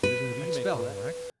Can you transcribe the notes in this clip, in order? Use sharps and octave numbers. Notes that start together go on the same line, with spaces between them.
B4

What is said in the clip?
Er is een remake spel, van hè? gemaakt.